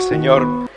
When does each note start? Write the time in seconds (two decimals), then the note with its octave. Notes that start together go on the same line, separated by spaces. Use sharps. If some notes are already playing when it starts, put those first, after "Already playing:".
Already playing: F#4
0.11 D#3
0.36 B3